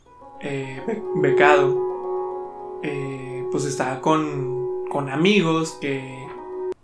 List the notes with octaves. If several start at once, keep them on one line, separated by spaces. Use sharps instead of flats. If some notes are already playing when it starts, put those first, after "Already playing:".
B4
C#4
C#4
D#5
D#4
F#3
F#3
G#4
C#4
G#3
B4
G#4
B3
F#3
F#3
G#4
C#4
G#3
G#3
B4
F#4
C#4
C#4
C#5
F#4
C#4
C#4
C#5
D#4
F#3
B4
G#4
B4
D#4
D#4
D#5
G#4
B3
D#5
B4
D#4
G#3
D#5
B4
F#4
D#4
D#4